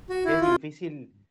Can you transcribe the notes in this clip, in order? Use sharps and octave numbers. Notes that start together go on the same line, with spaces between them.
F#4
E4
F4